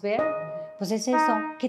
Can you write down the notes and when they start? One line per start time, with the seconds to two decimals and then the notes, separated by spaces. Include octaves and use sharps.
0.19 D#5
1.12 D#4 A#5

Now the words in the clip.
ver, pues es eso, ¿qué